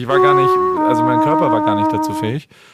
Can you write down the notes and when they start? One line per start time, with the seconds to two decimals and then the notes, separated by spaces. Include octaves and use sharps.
0.10 F#4
0.77 D#4